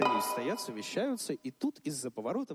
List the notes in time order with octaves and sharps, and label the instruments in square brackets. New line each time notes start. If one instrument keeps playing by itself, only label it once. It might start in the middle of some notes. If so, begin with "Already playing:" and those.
[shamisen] D#5 B5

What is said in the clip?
они стоят, совещаются, и тут из-за поворота